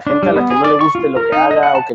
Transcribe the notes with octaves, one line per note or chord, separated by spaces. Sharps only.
D4
G3
B3
G#4
D5
C#6
F4
A#4
D#4
D#5
F#5
A5